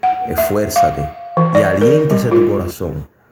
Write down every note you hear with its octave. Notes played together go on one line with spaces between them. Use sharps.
F#5
E5
F5
E3
D5
A#4
G3
F4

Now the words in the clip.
esfuérzate y aliéntese tu corazón.